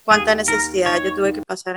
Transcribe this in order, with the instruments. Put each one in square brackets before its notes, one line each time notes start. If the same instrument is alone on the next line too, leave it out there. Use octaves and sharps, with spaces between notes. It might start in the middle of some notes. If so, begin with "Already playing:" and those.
[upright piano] D#2 [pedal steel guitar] G#4
[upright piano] D#3 [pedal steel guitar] A#4
[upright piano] D#4 [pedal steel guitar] C#5
[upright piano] D#3